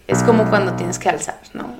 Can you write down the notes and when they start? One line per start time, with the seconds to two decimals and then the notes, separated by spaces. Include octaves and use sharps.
0.12 B1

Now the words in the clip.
Es como cuando tienes que alzar, ¿no?